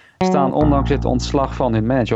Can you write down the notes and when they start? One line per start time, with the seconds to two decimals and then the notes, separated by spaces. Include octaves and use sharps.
0.21 F#3
0.61 A#1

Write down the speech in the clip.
staan ondanks het ontslag van hun manager.